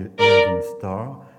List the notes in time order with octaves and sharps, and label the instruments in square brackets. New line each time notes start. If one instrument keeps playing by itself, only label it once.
[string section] A#4 D5